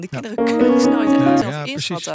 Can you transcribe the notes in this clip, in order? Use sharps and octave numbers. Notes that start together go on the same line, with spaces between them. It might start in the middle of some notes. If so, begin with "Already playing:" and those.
A#3 C#4
D#4
B3
C#4
C#4 D#4
C#4
F4